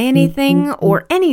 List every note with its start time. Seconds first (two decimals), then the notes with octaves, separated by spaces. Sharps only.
0.14 E3
0.49 F3
0.82 E3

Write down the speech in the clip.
anything or any